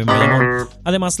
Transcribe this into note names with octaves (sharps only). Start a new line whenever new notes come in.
C3 D4 G4 B4 D#5
C#3
C3
B2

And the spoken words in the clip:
en Bayamón. Además,